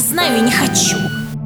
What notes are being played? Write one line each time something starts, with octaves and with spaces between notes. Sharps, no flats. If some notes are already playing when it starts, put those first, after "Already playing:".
B3 G#4 C5 D5 G5
E3 F#3 G3
F#6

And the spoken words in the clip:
знаю и не хочу.